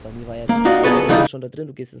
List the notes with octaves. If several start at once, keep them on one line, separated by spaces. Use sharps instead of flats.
A#3
D#4 F4 F#4 D5
F#3 B3 G#4 A4 B4 C#5
D3 E3 G3 A#3 D#4 F4